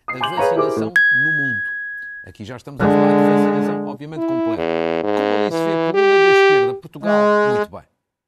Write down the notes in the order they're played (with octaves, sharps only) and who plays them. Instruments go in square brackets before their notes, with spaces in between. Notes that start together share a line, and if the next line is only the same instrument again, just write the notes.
[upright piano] D#6 C7
G#5 C6 D6 G6 F#7
G#4 B4 C#5 F5 A#5
E4 G4 G#4 A#4 C5 D6
A2
[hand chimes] G#6
[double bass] D3 G#3
[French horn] E4
E2
G#2
E3
G4
[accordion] G#3